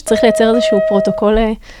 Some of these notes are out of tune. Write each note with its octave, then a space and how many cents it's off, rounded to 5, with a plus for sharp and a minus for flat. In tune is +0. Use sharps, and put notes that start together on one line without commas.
D#5 +30
D#5 +30